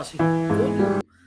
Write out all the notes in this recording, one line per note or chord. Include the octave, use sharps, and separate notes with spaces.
E3
G#2
G3